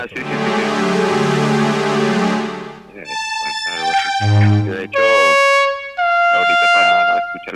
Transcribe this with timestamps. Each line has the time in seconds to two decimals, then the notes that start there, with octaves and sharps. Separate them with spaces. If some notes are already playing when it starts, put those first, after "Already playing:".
0.13 D3 F#3 G#3 A3 G4 G#4
3.03 A5
3.41 A6
3.74 G5
4.19 G#2
4.96 C#5
5.99 F5